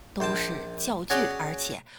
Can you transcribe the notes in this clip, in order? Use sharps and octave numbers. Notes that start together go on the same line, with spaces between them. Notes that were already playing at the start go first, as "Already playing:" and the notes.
A#1 C5 G5 A5
C#4 F#4 G#4 C#5 D5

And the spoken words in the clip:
都是教具，而且